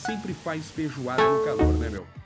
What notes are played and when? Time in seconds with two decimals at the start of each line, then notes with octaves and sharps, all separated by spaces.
0.05 F#5 G#5
1.18 A3 A4 G#5
1.59 D#2 D#4 F#4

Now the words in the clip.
sempre faz feijoada no calor, né, meu?